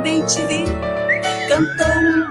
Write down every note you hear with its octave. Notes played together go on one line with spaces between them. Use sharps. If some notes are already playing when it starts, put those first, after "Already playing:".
Already playing: A#2 F#3 D#5
A#2 F#3
D5
A2 F#3
A2 F#3 D5
D5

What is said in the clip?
bem te vi, cantou